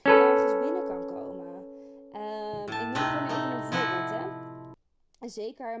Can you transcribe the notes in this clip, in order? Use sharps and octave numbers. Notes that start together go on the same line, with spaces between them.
C#4 A4 B4
A2 A5
C3 A3 C4 D#4 B4
A3 D#4
F3 E4 D#5 F#5